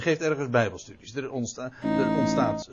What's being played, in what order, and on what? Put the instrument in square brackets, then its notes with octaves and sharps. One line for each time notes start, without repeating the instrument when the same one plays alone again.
[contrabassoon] A1 [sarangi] D#4